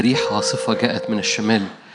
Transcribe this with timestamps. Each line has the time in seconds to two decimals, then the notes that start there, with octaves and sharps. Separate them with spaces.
0.14 A#4 C5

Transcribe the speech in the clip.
ريح عاصفة جاءت من الشمال